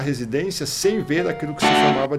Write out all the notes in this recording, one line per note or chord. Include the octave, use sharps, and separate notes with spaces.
F#4
A#4 F5
A3 D4 F#4 F5 A5